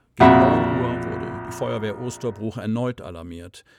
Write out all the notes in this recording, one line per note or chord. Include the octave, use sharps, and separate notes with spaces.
A#1 F2 F#4 E5 F#5 B5